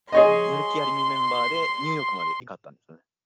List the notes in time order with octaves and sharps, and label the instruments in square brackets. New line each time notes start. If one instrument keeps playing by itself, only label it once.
[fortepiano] G#4 C#5 D#5 [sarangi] C6